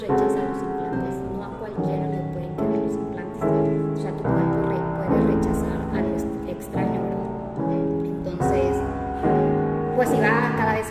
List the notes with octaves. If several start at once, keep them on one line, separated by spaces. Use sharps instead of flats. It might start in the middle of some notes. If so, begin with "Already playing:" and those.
C#3 G#3 C4 F#4 A4
C2 C3 F#3
D#3 F#3 C#4 F#4 A4
A2 G#3 C#4 E4 A4
D#3 G#3 C#4 E4 A4
C2 C3 E3
C#2 C#3 E3 A3 C4
A2 G#3 C#4 E4
C2 C3 F#3 A3 D#4
C#3 E3 G#3 C#4
C#2 C#3 G#3 C4 F#4
D#2 D#3 G#3 C#4 F#4
D#3 A3 C#4 F#4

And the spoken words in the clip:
rechaza los implantes, no a cualquiera le pueden quedar los implantes. O sea, tu cuerpo puede rechazar algo extraño, ¿verdad? Entonces, pues iba cada vez